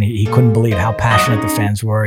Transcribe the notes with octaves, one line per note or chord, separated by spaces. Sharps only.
A#2 G3 A4
D#3 C5 D#5
F2 G#2 F#3 F#4 D#5 D#6
C#4 D#4 G#4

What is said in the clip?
He, he, couldn't believe how passionate the fans were.